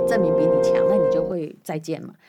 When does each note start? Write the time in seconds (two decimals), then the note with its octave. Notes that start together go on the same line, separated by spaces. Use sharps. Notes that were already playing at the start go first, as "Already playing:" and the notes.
Already playing: D2 C3 F3 A#3 A#4 C5
0.92 F#2 D#3 F#3 A#3